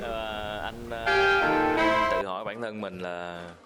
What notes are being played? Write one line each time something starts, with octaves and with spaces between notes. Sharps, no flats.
G4 F5 G5 G#5
A#2 D#3 A4
E4 C5